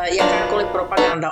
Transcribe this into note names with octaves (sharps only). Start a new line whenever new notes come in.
D#3 F#3 B3 D4 F4
B3 D#4 F#4 A4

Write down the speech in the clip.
jakákoliv propaganda.